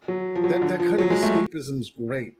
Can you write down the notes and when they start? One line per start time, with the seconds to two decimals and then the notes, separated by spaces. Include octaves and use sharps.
0.08 F#3
0.35 F3
0.44 F#3
0.53 F3
0.62 D3
0.80 F3
0.98 F#3
1.10 G#3
1.23 A3